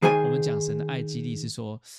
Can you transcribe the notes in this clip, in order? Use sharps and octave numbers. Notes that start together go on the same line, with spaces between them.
D#3 G#4 C5 G#5